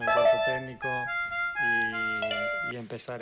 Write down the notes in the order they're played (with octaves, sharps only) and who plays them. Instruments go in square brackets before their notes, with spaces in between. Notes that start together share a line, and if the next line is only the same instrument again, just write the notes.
[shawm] G#5
[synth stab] E5 [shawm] A5
[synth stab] D5
E5
[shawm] G#5
F5
F5
G#5
F5
[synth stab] E5
[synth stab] D5 [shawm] F5